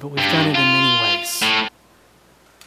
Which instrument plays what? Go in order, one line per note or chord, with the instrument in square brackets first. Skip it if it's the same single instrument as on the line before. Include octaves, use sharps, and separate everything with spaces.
[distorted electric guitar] G2
F4
A2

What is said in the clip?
but we've done it in many ways.